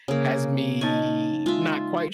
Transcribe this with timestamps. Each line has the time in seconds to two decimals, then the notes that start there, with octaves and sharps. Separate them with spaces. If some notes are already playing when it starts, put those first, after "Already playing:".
0.08 C#3 A#3
0.81 C#4 D#4 G#5 A5
1.46 G#3 F4 E5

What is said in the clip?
has me not quite